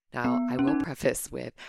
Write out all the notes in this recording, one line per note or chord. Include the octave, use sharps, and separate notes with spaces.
B3
C#4
D#4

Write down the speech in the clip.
Now, I will preface with